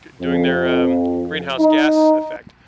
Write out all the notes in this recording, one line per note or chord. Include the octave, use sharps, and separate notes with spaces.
F2
D#4